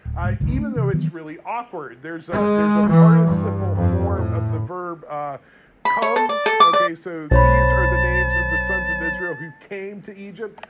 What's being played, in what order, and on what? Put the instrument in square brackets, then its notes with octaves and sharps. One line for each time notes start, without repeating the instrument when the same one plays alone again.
[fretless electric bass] D1
C2 G#2
G#1 C#2 F#2 D#3
A3 D4
C3 E3
D#3 E3 F#3 B3
[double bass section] G#3
E3
G2
F2
A2
[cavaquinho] B5
C#5
A4
D5
A4
D6
D5
[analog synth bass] B1 [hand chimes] C5 C#5 B5 [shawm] A5